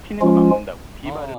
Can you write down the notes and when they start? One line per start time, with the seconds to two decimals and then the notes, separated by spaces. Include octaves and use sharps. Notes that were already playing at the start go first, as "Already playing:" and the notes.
0.21 F3 G#3 C#4 F4